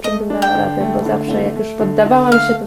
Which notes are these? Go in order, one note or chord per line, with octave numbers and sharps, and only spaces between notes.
A3 D#5
D4
G5
D3
A3
D3
A3
A3
D3
D3
A3 F5